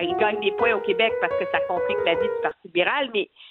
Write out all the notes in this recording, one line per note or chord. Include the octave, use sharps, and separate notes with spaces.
F4
F#4
G#4
B4
A#4
B4
C#5
C#5
B4
G#4
A#4
B4
A#4